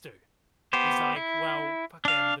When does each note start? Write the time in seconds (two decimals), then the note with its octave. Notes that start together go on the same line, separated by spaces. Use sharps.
0.73 B3 G4 C5
1.16 E4
2.05 D4 F5